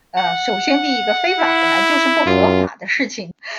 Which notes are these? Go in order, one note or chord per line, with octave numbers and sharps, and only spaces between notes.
F#5
E4
F#2 F4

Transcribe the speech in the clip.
呃，首先第一个，非法本来就是不合法的事情，